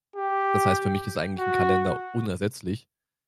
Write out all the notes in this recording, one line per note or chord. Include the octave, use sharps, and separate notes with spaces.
G4
F#4